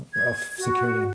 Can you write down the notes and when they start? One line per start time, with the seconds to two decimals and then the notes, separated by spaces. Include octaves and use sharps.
0.14 G#6
0.58 F#4